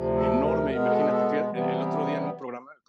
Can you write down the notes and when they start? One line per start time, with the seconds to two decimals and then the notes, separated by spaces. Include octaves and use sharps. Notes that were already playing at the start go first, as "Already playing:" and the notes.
Already playing: D2 C3 F3
0.17 A4
0.43 A#4
0.70 B2 G#3 B3 A#4
0.90 A4
1.10 A4
1.50 C3 E3 G3 B3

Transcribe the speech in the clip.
enorme. Imagínate, el otro día en un programa,